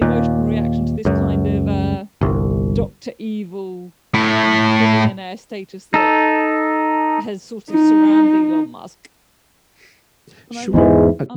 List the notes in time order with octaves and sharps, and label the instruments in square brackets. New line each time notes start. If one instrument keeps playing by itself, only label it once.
[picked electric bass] D#2 A#2
C#2 F#2
G1 C2
[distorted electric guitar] A2 E4
[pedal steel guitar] D#4 A4
[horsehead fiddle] D#4
[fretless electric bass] E2 G#2 E3 [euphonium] G#3